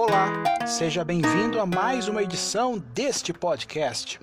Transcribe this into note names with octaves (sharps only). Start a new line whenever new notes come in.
E3 G#3
F5 G5
A#3
B2 A#3 D#4
F#3